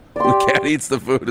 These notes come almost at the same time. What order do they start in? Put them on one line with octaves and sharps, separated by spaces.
D5 C6 G4